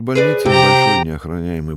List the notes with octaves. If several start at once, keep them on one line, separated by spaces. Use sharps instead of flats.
G#4 B4 D5
C3 G4 G5 A#5